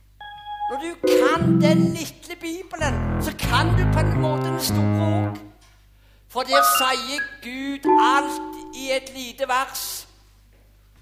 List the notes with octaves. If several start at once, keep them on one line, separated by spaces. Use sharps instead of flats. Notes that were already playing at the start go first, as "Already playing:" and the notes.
G#5
D#4 F#4 B4 C5
C3 F3 G3 E4
E1
A1
G#1
C3
G#2
F5 D6 D#6 F#6
E6 F7
G#6
D#4 F#4 A5